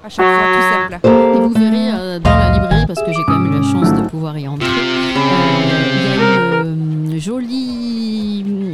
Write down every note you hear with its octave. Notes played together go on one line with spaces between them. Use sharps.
F#3 F#4
A#3 G4 A4 C5
A3
C2 F2 A2 D#5 F5 C6
A1 D#3 G#5
G#4 E5
D6 D7
G#2 C3 G#3 C#4 D#6 E6
G#1 G#2 D3 F#3 A3 D4 E4 F4
C3 F4 E5
C#3 B5
C5
A#4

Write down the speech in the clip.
à chaque fois, tout simple. Et vous verrez euh, dans la librairie, parce que j'ai quand même eu la chance de pouvoir y entrer, euh, il y a une euh, jolie.